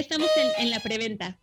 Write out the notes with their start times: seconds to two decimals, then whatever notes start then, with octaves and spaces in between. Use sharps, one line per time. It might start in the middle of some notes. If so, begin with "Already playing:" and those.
0.18 D#5
0.56 G#5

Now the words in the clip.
estamos en, en la preventa